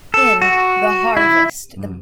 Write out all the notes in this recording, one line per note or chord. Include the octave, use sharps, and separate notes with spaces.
A4
F#4
E4